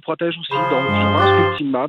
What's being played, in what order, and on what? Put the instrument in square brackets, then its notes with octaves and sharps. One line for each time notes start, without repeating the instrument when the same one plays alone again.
[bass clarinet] C#3 [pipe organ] F3 C5 C6 [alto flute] G#4 [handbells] B5
[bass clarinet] G2 [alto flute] G#3
[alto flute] G4 [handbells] D6 F#6 A6